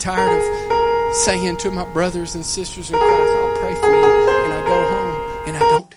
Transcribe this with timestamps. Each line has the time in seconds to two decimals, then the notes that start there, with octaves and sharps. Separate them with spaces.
0.17 A#4
0.27 G#4
0.70 A#4
2.93 A#4
3.01 G#4
3.09 A#4
3.83 G#4
3.93 A#4
4.03 G#4
4.27 C5
4.66 A#4
4.71 C5
5.61 A#4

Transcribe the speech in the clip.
tired of saying to my brothers and sisters in Christ, I'll pray for you, and I go home and I don't